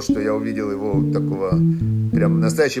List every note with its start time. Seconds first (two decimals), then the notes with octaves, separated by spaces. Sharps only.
0.09 C#4
0.93 D3 A#3
1.52 E3
1.81 A2
2.13 E3 A#3